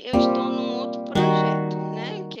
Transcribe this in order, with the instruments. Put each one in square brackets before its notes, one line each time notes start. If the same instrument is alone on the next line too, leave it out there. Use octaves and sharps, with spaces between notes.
[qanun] G3 [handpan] A#3 C4 F4
[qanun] D#3 F#4 [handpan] G3